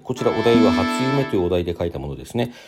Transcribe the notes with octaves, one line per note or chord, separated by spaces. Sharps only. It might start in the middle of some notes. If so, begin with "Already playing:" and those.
D4 E4 A4
B3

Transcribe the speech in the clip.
こちらお題は初夢というお題で書いたものですね。